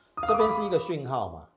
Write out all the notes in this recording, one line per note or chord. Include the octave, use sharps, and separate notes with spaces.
D#6
F5
D#6
D6
B5